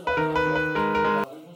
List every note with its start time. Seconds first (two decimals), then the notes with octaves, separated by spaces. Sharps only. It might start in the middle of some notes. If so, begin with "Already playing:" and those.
0.07 B4
0.17 D#3 A#4
0.36 B4
0.45 D#3
0.56 B4
0.75 G#3 A#4
0.95 A#4
1.05 G#3